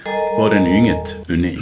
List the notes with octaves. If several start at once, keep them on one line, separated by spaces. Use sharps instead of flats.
G3 A4 A#4 D#5 G#5 A#5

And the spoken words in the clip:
var den ju inget unikt.